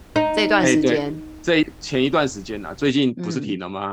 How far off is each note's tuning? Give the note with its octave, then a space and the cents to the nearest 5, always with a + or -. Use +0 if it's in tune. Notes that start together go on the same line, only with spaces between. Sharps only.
D#4 +0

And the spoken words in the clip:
这段时间，这前一段时间啊，最近不是停了吗？